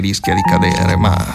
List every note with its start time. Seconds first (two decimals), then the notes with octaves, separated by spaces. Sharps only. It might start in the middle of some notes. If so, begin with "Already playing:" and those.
0.24 G5
0.31 G#5
0.38 A5
0.45 F3 G#5 A#5
0.79 F#2